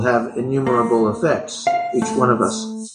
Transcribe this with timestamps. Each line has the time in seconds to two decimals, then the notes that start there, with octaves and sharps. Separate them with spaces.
0.67 A#3
1.67 F5
2.02 A3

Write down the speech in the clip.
have innumerable effects, each one of us.